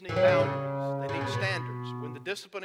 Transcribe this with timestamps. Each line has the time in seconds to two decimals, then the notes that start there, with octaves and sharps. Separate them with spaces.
0.09 E3
0.16 F#3
0.28 D3
0.40 C#3
1.09 C#3
1.21 B2
1.33 B2